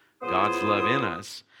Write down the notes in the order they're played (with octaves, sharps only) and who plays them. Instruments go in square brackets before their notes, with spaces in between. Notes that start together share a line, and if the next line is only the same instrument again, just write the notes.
[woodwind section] C#3 B3 E4 F4 C5 D#6